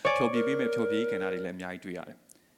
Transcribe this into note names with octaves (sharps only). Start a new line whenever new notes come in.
C#5 D5 G#5
A#4